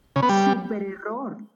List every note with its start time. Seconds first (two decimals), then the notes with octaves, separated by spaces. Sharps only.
0.16 C#3
0.23 B3
0.29 G3